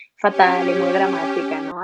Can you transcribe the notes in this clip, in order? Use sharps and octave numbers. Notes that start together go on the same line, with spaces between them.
C#4 G4